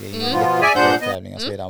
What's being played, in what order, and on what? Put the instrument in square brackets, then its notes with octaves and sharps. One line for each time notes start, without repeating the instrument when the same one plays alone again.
[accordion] B3
B2 F3 B3 F4
G#4 D5 E5 G#5
A#2 G#3 D4 C5 F#5 G6
B3 D#5